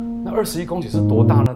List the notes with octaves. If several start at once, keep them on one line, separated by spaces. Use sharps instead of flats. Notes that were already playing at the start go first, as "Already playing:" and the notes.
Already playing: A#3
G#2
A#2